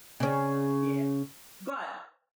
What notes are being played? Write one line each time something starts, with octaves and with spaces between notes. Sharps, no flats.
C#3 C#4